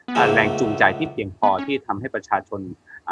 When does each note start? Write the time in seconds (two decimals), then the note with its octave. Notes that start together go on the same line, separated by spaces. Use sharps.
0.08 B3
0.15 C#2 C#3 F#3 A3 A#3 C4
1.43 B3
1.58 C#4